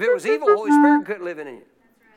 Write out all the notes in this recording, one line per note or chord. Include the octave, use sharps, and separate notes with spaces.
B4
A4
G#4
D4